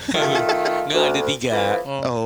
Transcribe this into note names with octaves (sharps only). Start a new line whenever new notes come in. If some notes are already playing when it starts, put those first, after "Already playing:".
D#3 A3 F4
D2
F2 E3 F3